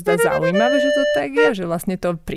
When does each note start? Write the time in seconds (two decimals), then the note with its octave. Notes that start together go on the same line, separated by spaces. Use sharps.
0.06 G#4
0.18 A#4
0.30 C5
0.41 C5
0.53 D5
1.36 A#4